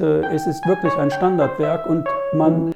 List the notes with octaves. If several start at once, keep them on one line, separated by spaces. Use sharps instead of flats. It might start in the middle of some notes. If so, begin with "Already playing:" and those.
G5
G#5
C#5
G5
C5
E5
C#5
E3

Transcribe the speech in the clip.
äh, es ist wirklich ein Standardwerk und man